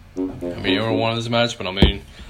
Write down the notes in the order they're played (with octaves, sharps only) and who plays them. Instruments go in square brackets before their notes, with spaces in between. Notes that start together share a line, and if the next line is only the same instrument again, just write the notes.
[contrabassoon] F#2
F2
F#2
F#2